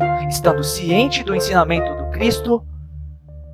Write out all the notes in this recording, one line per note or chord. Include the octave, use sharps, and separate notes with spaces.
F4 F5
A4 C5
F4
A4 C5
F4 D#5
A4 C5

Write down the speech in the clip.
estando ciente do ensinamento do Cristo,